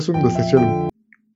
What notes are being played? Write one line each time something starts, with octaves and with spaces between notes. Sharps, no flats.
F2 G5
E5
D3 F3 G5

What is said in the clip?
sun da seçelim.